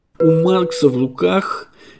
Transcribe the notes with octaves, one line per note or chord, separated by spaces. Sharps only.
B4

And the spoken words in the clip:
У Маркса в руках